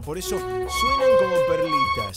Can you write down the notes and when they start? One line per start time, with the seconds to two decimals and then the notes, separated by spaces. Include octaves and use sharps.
0.24 F#4
0.68 C#6
1.02 C5
1.68 C#6